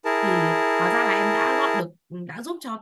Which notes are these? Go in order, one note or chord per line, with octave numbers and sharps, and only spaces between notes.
E4 G#4 A#4 A5